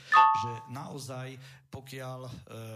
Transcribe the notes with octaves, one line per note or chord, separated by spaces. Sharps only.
A5 C#6 D#6 A6